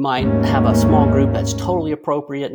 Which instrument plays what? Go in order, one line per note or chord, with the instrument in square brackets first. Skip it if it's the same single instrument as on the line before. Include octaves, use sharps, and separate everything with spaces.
[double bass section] D#2 G#2 A3 A#3 C#4